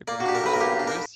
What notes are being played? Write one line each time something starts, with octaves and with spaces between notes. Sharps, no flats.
A#3 D5
F#4
D4 G4
A#4
B1 B4
A#4
A#3 G4
D4
A#4